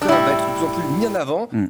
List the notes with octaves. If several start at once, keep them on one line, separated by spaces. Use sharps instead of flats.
D4
A2 G3 E4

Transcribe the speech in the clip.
cas va être de plus en plus mis en avant mm.